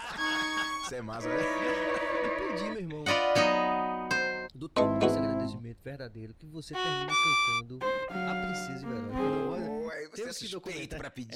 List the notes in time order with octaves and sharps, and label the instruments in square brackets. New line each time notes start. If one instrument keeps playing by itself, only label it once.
[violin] D#4 [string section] C#6 [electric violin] G#6
[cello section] D#4 E4 B4 C#5 D5
[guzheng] F4 B4 D5 D#5 F#5
F#3 B3 D#4 D#5
C5
[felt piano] G#1 A5 C6 [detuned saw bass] C4 [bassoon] E4 [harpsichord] B4 D#5 C#6
[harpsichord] G#3 B3 F#4
[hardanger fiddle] F#4
D6
[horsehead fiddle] C5
F#3 F5
A#3
C4 G#4
A3